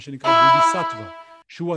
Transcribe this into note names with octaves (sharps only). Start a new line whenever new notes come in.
E4